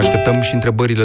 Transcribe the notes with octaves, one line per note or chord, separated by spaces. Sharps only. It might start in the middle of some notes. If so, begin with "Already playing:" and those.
G4 E5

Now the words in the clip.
așteptăm și întrebările